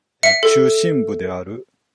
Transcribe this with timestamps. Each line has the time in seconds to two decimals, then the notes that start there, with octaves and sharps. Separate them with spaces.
0.23 E5 C#7
0.43 A4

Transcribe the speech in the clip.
中心部である